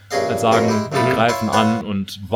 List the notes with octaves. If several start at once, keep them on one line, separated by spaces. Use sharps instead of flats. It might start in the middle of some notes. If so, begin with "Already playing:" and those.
A#1 G2 C#4 G#4 D#5 F5
F2 B2 G#3 A#4 C#5
G#3 E4 G4
C2 C3 F3 A3 A5 B5
E4 F4 C#5 E5 F5
F4 B4 C#5 F#5